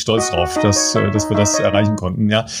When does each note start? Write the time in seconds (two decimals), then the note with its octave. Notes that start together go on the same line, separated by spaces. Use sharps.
0.17 F#4 D#5
0.38 F#4
0.56 D#4 D#5
0.76 C#5
0.95 C#5 E5
1.15 D#4
1.34 D#4 E5
1.54 C#5 D#5
1.73 D#4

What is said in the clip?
stolz drauf, dass, äh, dass wir das erreichen konnten, ja.